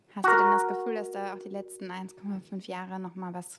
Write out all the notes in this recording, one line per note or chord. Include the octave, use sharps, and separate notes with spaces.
F#4 A#4